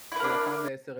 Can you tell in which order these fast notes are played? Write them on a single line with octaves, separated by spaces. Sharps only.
E4 B4 A#4 D4